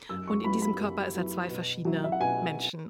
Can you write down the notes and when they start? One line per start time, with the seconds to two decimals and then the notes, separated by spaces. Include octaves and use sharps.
0.09 F#2 E6
0.28 C#6
0.44 F#3 B3 E4 B5
0.62 B5
0.80 F#2
1.15 F#3 B3 E4
1.50 B2
1.85 F#3 E4
2.04 E5
2.12 F#5
2.20 B2 G#5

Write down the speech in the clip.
und in diesem Körper ist er zwei verschiedene Menschen.